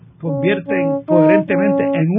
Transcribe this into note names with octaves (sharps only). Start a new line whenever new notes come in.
C#4
C#4
D#4
C#4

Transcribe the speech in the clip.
convierten coherentemente en